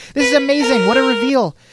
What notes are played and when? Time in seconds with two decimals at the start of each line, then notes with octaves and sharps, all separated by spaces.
0.20 B4
0.60 A#4